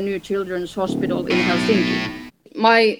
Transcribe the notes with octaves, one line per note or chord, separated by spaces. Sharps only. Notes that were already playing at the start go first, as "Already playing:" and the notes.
D1
B1 A2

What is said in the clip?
new children's hospital in Helsinki my